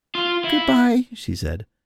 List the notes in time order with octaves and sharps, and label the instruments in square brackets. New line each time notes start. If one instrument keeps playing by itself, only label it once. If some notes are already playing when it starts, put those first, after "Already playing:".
[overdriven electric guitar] F4 [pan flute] F5
[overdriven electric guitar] E4 [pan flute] F5
[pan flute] E5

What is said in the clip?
Goodbye, she said,